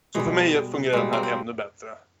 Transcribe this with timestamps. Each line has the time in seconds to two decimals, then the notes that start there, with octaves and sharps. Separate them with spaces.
0.15 B2 G3 G#3
0.93 B2 G3 G#3
1.13 A#3 C4
1.23 C4